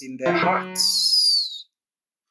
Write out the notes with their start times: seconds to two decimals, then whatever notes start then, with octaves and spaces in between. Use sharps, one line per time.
0.26 F3
0.34 E4
0.43 F#3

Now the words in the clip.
in their hearts.